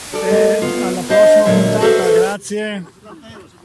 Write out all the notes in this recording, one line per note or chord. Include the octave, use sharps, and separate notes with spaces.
A4 D5
G#3 A#3
B3 F4
D4 C5 D#5 F5
A#2 D3 F#3 G#3 E5
F#4 G#4 A4 B4 C5 E5